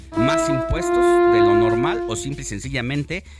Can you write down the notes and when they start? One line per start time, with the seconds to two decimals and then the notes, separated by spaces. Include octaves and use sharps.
0.14 E4
0.79 F4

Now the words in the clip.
más impuestos de lo normal o simple y sencillamente